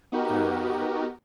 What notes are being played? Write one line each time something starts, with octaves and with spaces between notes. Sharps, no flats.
B3 D#4 F#4 G4 A#4